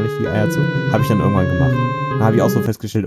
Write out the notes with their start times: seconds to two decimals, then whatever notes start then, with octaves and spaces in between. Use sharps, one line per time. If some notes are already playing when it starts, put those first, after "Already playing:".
Already playing: D3 G#4
0.25 B4
0.35 F3
0.41 E3
0.48 D#3
0.55 D3
0.62 C#3
0.75 C3
0.86 C#3
0.99 C#3 C5
1.17 C3
1.24 C#3
1.36 C#3 C#5
1.74 D3 C5
1.98 D3
2.11 C3 G#4
2.24 C#3
2.31 G3
2.36 F#3
2.48 G3